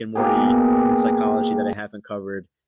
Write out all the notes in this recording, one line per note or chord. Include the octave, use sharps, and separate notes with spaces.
B2 A#3 G4 G#4